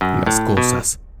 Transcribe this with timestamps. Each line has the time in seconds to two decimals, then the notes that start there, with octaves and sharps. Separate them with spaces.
0.01 F#2
0.26 A2
0.57 B2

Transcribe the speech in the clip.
Las cosas